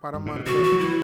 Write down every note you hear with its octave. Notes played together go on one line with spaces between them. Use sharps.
G2
A2
B2
C3 F#4
E3
F#4
F#3
E3 E4